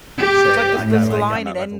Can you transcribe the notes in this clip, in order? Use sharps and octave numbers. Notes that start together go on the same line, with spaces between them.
G4
A2